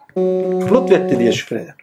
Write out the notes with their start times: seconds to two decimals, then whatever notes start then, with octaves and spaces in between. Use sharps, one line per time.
0.16 F#3
0.44 F#3